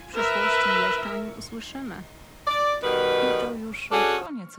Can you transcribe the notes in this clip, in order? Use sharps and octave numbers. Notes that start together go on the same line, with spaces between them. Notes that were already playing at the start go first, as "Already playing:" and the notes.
A#4 B4 E5
D5
B2 D#3 G3 B4
C#4 D4 F#4 G#4 A4